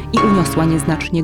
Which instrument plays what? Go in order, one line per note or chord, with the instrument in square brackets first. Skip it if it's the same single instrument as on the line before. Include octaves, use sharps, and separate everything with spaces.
[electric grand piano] A2 C#3 [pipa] C#6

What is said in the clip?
i uniosła nieznacznie